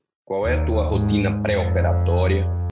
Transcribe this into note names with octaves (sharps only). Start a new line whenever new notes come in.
D#2
G#2
F2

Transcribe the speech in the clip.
Qual é a tua rotina pré-operatória